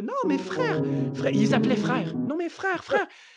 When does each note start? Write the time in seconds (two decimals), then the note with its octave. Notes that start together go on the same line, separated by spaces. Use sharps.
0.23 F#3
0.55 D#3
0.76 C#3
0.97 B2
1.19 C#3
1.34 C#3
1.50 A3
1.66 G#3
1.82 E3
2.14 B2